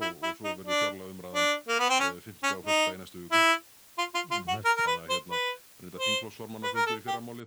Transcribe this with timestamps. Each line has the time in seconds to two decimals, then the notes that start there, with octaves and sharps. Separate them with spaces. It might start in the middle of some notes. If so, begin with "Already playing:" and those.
0.01 E4
0.23 E4
0.44 D#4
0.67 D4
1.34 D4
1.68 A#3
1.80 B3
1.89 C4
2.00 C#4
2.43 C#4
2.66 D#4
3.32 E4
3.98 F4
4.15 F4
4.31 F4
4.48 F#4
4.65 A#4
4.77 A#4
4.87 B4
5.09 C5
5.31 B4
5.98 C5
6.63 B4
6.75 A#4
6.86 A4
7.08 G4